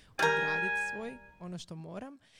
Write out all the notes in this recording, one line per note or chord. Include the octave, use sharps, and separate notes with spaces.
G3 A#4 G#5